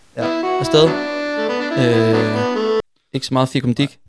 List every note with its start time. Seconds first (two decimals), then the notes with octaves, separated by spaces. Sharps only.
0.21 B3 E4
0.43 F#4
0.64 E4
0.85 F#3 B3 D4
1.37 A3
1.48 B3
1.59 D4
1.70 E4
1.92 B3 E4
2.13 F#3 B3 D4
2.34 B3
2.55 A3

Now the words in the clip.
Ja. afsted. Øh, ikke så meget fikum dik.